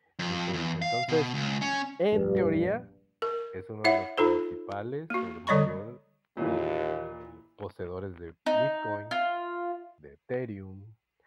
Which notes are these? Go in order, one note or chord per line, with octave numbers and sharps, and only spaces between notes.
F2
E2
F5
B2
C#2
C#4
F1 A#1 G2
A#4
E4 C#5 E5 F#5
D#4 F4 A4 C5
A#3 F#4
D3 G3 C#5 D#5 B5 C#6
D#2 A#2 E3
D#4
F4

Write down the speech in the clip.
mucho bit. Entonces, en teoría, es uno de los principales o mayor eh, poseedores de Bitcoin, de Ethereum,